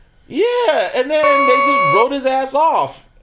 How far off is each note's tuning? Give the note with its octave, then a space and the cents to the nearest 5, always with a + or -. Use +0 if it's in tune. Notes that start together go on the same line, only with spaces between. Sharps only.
C#5 +15